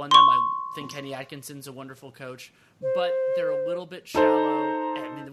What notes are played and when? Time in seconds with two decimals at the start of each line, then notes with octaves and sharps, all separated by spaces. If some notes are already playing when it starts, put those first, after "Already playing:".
0.11 C6 C#6
2.82 C5
4.14 D#4 A4 C5 A#5